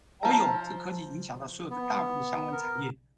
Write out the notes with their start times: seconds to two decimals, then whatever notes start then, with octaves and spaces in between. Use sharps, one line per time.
0.23 F3 A#5
1.70 B3
2.52 A#4